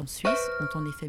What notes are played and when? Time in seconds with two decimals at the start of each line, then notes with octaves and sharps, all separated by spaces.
0.25 B4 C5 E5 C#6 F6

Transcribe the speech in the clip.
en Suisse ont en effet